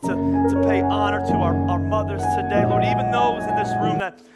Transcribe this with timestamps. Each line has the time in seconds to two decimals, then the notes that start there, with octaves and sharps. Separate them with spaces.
0.02 F#1 F#2 C#3 A#5
0.34 G#5
0.44 A#4
0.56 C#5
0.66 F#5
0.82 G#5
0.97 G#5
1.13 F#5
1.28 F#1 F#2 D#3 G#5
2.18 F#5
2.23 G#5
2.54 A#1 G#2 F#3 D#5
2.70 F#5
2.86 G#5
3.17 G#5
3.49 G#5
3.64 F#5
3.82 D#3 F#3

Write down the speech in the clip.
to, to pay honor to our, our mothers today. Lord, even those in this room that